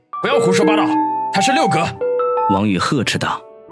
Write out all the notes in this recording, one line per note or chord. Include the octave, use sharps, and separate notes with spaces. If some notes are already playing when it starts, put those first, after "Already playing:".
D6
A#4
D#4
A5
G5
B4
E6
A5